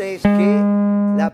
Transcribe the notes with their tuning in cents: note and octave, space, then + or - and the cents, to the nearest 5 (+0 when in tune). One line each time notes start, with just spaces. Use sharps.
G#3 -30